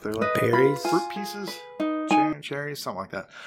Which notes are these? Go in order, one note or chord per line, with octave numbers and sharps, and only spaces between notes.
B4 D#5
F4 B5
F4 G#5
G#4
B4
D#4
D#4 G#5